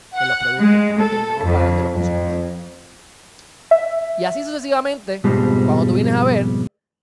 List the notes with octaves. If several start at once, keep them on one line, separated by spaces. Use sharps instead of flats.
F#5
G#3
A4
F2
F2
E5
F2 G#2 B2 F3 G3 G#3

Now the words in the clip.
en los productos. Lo terminamos pagando los consumidores. Y así sucesivamente, cuando tú vienes a ver